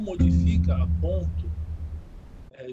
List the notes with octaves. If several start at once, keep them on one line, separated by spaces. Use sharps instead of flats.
D1 E2 F3 C4